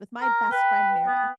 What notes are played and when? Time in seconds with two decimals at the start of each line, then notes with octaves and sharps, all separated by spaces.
0.22 A#4
0.51 B4 G5
1.07 B3